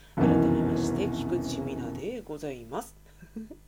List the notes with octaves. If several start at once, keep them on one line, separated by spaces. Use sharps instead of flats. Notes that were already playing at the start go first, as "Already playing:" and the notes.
F1 C2 F#2 B2 D#3 E3